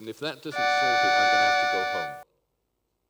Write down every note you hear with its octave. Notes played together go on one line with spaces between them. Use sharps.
D5 F#5